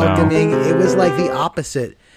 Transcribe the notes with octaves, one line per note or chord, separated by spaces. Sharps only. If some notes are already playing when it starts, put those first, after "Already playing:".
D#3
D#3
G#3
C3
C3
B3
G4
C4